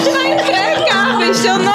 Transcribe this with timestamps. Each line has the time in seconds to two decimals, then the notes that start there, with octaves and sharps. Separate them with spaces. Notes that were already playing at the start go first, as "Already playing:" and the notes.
Already playing: A#2 E4
0.25 F2
0.58 F2
0.90 A3 A#3
1.22 A3
1.55 F3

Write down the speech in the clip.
pra entregar, bicho. Eu não